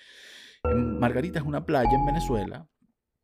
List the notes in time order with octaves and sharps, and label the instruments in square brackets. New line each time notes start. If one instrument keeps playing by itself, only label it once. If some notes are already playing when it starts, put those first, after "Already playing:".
[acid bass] D#2 [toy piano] B4
[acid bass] F1 [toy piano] G#5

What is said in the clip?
Margarita es una playa en Venezuela